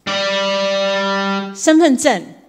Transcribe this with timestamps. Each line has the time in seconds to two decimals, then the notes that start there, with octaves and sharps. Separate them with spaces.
0.07 G3 D5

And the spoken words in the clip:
身份证。